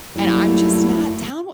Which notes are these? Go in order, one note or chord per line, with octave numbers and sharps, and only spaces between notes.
F#2 F#3 G3 A3 A#3 E4